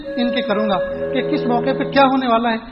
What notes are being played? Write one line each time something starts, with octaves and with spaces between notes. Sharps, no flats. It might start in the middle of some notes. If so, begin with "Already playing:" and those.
C#5
E2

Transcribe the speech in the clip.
ان کی کروں گا کہ کس موقع پہ کیا ہونے والا ہے،